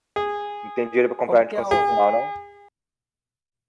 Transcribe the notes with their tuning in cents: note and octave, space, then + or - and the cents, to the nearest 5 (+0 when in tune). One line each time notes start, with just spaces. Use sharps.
G#4 -15
G#4 -40